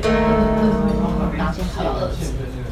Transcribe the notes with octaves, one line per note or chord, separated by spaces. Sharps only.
D#3 A3 A#3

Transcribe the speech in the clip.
对对对，然后先考二级，